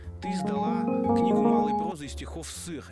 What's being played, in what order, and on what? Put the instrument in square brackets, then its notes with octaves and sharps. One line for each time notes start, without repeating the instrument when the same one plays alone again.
[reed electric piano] F#3 [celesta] G#5
[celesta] F5
[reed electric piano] G#3
[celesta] G#5
[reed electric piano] A#3
[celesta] A#4
[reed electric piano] C4 [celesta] A#4
[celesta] G#5
[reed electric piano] A#3
[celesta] G#5
[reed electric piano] G#3
[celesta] F5
[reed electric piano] A#3
[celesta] G#5
[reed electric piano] G#3
[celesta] G#5